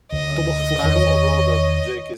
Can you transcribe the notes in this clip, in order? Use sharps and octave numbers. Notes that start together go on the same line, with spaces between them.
D2 D#5
E2 D#3 C#5